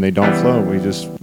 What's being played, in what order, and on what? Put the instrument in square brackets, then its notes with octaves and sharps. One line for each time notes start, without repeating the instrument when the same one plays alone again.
[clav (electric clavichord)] C#3 E3 G3 B3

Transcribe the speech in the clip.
they don't float, we just